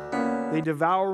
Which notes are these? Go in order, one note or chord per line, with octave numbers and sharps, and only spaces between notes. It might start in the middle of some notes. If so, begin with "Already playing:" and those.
Already playing: D2
A#3 B3 C#4